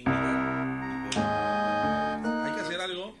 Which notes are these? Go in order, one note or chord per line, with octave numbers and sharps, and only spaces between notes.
C2 E4 A#4
A#5
D#2 G#2 D#5 G#5 G6
D2
A#3 D#4 F#6